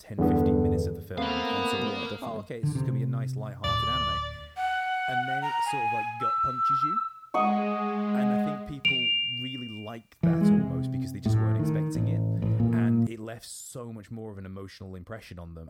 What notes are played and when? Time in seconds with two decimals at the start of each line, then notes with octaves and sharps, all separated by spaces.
0.18 E2 G2 D3 B3
1.18 A3 B3 C4 A#4 F5
2.63 D3
2.75 C3
3.64 D1 D5
4.57 F#5
5.42 A#5
5.66 G#5
6.21 E6
7.34 G#3 D#5 F#5 C#6
8.85 D7 F7
10.23 E3
10.41 G#3
10.57 C3
11.26 A2
11.59 D#3
11.95 A1
12.42 A1
12.60 A#2